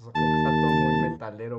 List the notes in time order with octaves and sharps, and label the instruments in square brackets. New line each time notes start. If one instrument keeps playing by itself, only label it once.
[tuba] D#2 [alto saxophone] A5